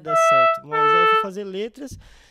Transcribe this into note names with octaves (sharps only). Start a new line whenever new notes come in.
E5
A4